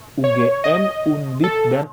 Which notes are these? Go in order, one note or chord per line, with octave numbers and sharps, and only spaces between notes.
C#5
D#5
A4